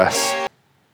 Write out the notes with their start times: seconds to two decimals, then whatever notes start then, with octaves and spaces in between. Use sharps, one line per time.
0.10 A#3 C#4 G4 C#5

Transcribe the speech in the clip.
us.